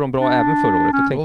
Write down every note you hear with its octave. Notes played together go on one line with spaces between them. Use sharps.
D4
C#4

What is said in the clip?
de bra även förra året. Då tänkte